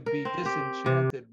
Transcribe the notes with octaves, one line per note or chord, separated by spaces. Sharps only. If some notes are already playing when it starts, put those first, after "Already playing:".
A#4
C4
G4
C3